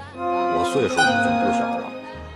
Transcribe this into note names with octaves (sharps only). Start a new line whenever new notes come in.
C4 F4 D#6
A#3 G5 F#6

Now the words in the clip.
我岁数已经不小了，